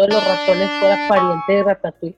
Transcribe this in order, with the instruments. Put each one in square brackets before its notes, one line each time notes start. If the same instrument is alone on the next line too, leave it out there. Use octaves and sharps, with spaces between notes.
[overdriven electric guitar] D4
[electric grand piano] G#5 C#6 E6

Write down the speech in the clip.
de los ratones fuera pariente de Ratatouille?